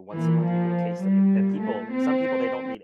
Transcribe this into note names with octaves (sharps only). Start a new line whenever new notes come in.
A#2 E3
F3
G3
A#2
A3
C4